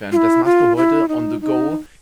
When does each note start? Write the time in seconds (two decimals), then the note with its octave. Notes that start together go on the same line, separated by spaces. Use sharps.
0.12 F4
0.17 E4
0.45 F4
0.76 E4
1.08 D#4
1.41 D#4